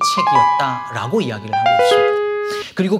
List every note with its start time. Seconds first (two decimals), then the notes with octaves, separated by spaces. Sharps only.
0.01 D6
0.18 C6
0.27 G#5
0.35 B5
1.53 G5
1.66 F5
1.79 B4
1.91 G#4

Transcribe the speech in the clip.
책이었다라고 이야기를 하고 있습니다. 그리고